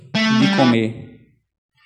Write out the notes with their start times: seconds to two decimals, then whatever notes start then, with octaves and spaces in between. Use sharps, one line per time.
0.15 A3
0.42 G3
0.58 E3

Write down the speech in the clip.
de comer.